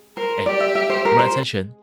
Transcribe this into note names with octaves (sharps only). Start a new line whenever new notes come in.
A#4 C5
G4 D5
E5
E5
C5
A#4
C5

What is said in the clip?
哎，我们来猜拳，